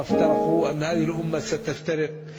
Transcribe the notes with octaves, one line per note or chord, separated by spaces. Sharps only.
G#3 A#3 C#4 D#4 G#4
A3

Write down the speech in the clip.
افترقوا أن هذه الأمة ستفترق